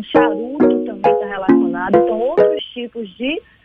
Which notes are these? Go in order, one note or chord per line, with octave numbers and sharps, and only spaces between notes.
D#4 A#4 C#5 G#5
B3 D#4 F#4 A#4 C#5
G#4 B4 F5 G#5
A#3 C#4 F4
F4 B4 F5
G#4 B4 D#5